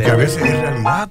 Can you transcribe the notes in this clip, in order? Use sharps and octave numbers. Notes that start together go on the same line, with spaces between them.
D#3 E3 F4 A#6 G7
C#2 B2 D#3 A6 B6 D#7
F5 G#5 A5 C6 D#6 F6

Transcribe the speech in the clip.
que a veces es realidad